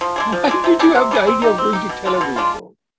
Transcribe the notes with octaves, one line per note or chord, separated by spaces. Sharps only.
F3
G#3 D4 G#4
F3
G#3 D4 G#4
C3
G3 D4 G#4
C3
G3 D4 G#4
C4
D#4 G4
C4
D#4 G4
B2
G#3 D4 F4
B2
G#3 D4 F4